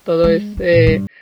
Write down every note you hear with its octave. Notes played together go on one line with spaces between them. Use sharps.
G#3
F#3
A#2
G2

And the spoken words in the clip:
Todo es eh,